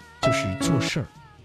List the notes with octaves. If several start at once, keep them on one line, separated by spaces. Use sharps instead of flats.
C#3 E5
E3 C#4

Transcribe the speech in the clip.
就是做事儿